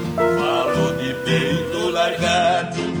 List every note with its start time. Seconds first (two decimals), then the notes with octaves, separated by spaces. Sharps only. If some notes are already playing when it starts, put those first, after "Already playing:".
0.18 F4 A#4 E5
0.66 B4 D5